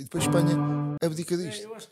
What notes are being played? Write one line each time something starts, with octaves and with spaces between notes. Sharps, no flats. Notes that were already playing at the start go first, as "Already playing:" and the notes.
D3 B3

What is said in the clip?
E depois Espanha abdica disto.